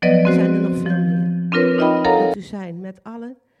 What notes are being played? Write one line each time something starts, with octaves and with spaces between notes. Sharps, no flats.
F3 F#3 B3 B4 D5 D#5
C4 F#4 C5
F3 G6
C4 D4 F4 A#4 B4 C#5
D#4 F4 D#5 E5 G5 B5
A4 A#4 C#5 F5 F#5 A#5